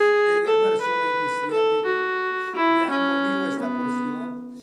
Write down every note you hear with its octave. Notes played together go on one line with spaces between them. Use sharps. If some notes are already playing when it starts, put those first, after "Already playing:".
Already playing: G#4
A4
B4
A4
F#4
E4
C#4
B3